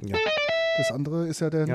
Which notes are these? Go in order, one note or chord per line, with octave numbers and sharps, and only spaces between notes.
A4
D#5
D5
E5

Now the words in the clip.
ja. Das andere ist ja, der Ja.